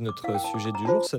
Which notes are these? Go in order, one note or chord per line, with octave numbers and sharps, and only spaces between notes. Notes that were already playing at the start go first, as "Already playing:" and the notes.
D6
E4 A#4 F5
G5
A5
D6
D6
A#5
D4 F4 C5 A5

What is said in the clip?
notre sujet du jour, ce